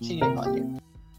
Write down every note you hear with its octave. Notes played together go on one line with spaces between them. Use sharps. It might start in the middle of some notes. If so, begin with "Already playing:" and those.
Already playing: A#2
C3 A#4
G4